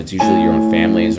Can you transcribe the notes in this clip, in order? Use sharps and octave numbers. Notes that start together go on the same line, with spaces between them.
A3 E4 C#5 G#5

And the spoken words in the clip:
it's usually your own families